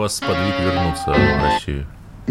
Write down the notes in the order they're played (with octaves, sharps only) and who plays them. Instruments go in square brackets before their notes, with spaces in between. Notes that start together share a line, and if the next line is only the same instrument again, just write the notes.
[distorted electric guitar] C#4 F5
[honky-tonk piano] G5
[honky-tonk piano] G#1 F#4 C5 [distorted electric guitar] A3
[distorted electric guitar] F2 A5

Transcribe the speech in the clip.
вас подвиг вернуться в Россию.